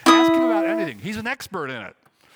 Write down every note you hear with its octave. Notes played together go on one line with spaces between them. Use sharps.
E4 D#6